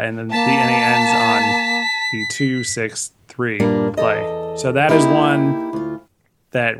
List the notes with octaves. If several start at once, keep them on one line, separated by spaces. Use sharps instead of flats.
A#3 A5 B6
G2 A#2 G3 A#3 D4
E2 A4 D#5
A#3 D#4 E4 G4
D2 F4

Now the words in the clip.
and then the inning ends on the two six three play. So that is one that